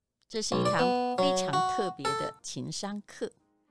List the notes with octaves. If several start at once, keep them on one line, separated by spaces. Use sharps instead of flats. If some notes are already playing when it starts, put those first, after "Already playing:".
B1
D5
B3
F#3
F#4
A4